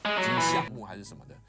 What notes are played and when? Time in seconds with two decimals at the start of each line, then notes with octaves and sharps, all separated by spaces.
0.05 G#3
0.17 F#3
0.37 E3